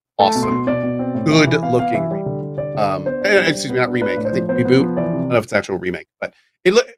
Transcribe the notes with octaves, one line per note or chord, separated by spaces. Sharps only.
A3 A5
B2
C6
B2
B2 D5
B2
C4
A2
E3
E3
B3 F5
B3 F5
E3 E5
G3
D3
G3
D3 D5
D3
D4
B3 C5
D4
G3
G3
B3
D4
D4 B4
A2
C5
F3
B3 C5
B3
F3
E3 D5
C3